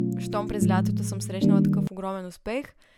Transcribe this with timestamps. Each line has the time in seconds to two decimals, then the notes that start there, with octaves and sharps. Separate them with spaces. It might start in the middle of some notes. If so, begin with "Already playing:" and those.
Already playing: B2 F#3 A3 C#4 F4
0.61 A2 F3 G#3
1.41 D#3 G3 A#3 D4